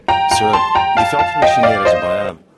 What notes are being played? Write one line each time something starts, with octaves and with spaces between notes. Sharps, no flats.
G5 A#5
G5 A#5
A5 C6
G5 A#5
F5 A5
F5 A5
D#5 G5
D5 F5
C5 D#5